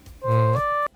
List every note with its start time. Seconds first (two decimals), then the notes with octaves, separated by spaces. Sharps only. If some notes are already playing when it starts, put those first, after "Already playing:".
0.23 C5
0.55 D5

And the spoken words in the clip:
嗯